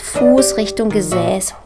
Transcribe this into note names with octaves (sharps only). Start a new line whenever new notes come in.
E2 D4 D#5
G4
D#3
A#2 F#4 E5